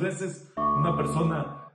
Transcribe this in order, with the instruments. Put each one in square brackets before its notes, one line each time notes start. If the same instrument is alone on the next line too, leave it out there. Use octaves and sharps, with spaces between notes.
[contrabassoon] D2 [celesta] E5 C#6 D6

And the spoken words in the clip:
veces una persona